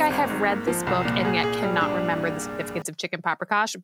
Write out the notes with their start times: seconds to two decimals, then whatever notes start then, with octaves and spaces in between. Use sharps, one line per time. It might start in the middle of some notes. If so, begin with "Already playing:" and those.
Already playing: G1 G3 C4
0.10 G#1
0.30 G#2
0.49 A#3
0.67 F3
0.87 C2
1.05 A#2
1.25 G#4
1.43 G#4
1.63 G3
1.81 D4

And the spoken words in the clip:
like I have read this book and yet cannot remember the significance of chicken paprikash.